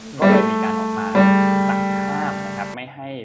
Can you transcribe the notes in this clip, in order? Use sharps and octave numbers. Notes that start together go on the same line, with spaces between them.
G3
A3
G3